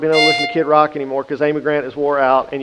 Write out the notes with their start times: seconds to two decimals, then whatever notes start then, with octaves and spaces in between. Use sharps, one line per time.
0.14 F5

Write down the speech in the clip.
being able to listen to Kid Rock anymore because Amy Grant is wore out, and